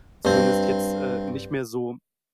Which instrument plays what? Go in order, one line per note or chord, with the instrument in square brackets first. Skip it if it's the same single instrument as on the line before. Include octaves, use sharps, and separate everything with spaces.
[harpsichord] G2 C4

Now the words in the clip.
zumindest jetzt äh, nicht mehr so